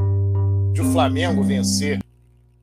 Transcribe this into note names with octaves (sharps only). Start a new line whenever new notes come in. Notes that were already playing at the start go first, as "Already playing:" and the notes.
Already playing: G2
G2
C4
G3